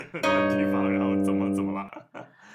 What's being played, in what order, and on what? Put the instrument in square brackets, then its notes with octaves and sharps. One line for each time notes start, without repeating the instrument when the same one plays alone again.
[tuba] G2 [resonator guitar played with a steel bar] D#4 C#5 D#5